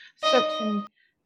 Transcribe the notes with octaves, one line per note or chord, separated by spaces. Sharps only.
D#5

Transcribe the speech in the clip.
certain